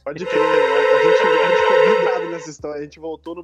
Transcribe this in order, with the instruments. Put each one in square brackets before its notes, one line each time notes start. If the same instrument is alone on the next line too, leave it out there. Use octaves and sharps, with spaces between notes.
[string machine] A4 B4 C5 A#5